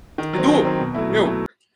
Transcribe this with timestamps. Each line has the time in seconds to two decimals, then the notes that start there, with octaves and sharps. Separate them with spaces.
0.18 D#3
0.33 F#3
0.38 C4
0.48 D#3
0.65 F#3 C4
0.79 B2
0.95 F#3 A3 E4
1.10 B2
1.24 F#3 A3 E4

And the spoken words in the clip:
Edu, meu,